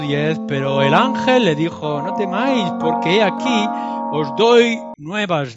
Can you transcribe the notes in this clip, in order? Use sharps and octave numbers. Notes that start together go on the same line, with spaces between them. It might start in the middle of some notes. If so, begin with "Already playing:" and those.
Already playing: A3 C4
A3
F#3
A3
F#3
A#3
C4
F#3 A#3
F#3 A#3
A#3 C#4
D#4
A#3 C#4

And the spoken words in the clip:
10, pero el ángel le dijo, no temáis, porque aquí os doy nuevas